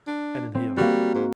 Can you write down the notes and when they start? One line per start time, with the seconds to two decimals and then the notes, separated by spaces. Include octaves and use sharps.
0.07 D4
0.55 C4
0.77 G3 A#3 F#4
1.15 G#2